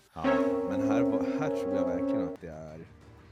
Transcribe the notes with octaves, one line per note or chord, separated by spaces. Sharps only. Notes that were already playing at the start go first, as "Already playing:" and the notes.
C4 C#4 A#4 C#5 E5